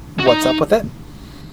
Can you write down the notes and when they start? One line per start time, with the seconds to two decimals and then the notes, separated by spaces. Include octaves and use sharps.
0.19 F#4
0.27 D#4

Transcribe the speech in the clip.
what's up with it.